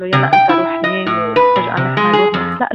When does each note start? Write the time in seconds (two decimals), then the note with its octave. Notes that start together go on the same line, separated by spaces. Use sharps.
0.13 C3
0.33 G5
0.49 E4
0.84 D#5
1.06 A2
1.36 B4
1.56 A#2
1.77 C3
1.97 G#3
2.13 G#4
2.34 F2